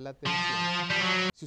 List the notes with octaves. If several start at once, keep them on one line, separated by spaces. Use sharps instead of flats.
F3
G3
F#3